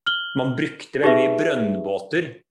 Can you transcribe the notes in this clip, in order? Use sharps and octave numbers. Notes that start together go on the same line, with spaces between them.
F6 F#7 G7
D#4 G4 G#4 B4 E5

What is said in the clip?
Man brukte veldig mye brønnbåter